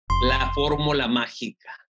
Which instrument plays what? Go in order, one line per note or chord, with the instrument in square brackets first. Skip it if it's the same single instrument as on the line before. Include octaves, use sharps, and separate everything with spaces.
[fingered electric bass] F1 [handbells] C6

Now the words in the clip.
la fórmula mágica.